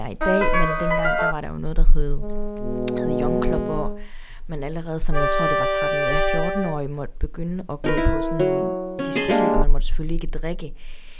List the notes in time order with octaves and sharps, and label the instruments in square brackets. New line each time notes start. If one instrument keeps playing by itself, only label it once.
[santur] D#4
B4
C#5
D#5
B5
F5
A3
[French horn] G#3
[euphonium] B2
[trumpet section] G4 D5
[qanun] D#4 A#4 B4
E4
F#3
C#4
G#4 D#5 A5 C6
G3 G#3 A#3 D4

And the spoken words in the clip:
er i dag, men dengang, der var der jo noget, der hed hed Young Club, hvor man allerede som jeg tror det var 13 ja 14 år måtte begynde at gå på sådan diskotek, og man måtte selvfølgelig ikke drikke